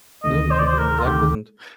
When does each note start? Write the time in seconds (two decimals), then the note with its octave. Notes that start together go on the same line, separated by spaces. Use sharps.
0.23 D2 C3 D#3 A3 D#5
0.51 C5
0.59 D5
0.66 C5
0.78 A#4
0.99 F4
1.05 D2 C3 D#3 A3 G4